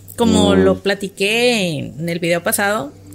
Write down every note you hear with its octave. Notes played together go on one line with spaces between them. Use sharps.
F#2